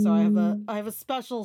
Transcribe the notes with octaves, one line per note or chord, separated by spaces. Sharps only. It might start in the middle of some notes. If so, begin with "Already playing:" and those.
Already playing: G#3